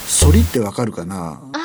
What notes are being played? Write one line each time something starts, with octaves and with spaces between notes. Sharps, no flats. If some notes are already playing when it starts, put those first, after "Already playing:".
E2